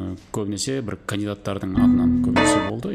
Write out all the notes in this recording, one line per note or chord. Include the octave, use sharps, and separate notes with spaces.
E1 B3
A3 D#4 D5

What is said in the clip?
көбінесе бір кандидаттардың атынан көбінесе болды.